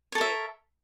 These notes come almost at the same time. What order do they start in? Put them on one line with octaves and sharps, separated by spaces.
C#5 A4 A#4 E5